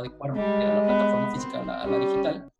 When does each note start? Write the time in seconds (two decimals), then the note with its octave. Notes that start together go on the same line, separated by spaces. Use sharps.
0.35 G3 G#3
0.85 B3
1.35 C4
1.84 G3 C#4